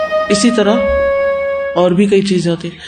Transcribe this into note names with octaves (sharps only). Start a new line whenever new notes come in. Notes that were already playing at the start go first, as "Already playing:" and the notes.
Already playing: D#5
C#5